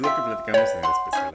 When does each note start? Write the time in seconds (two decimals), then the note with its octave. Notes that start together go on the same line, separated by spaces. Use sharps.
0.04 F4 G4 E5
0.54 B4 C#5 G5
0.83 F#5 C6
1.13 C#4 D#4 G#5